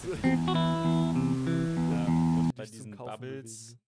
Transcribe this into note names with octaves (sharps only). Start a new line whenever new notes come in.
E2 C4
F#4
E3 E4
E2
C3
E3
E2
E2